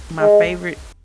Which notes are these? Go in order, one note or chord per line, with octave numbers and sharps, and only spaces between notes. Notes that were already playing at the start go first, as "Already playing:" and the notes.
G#3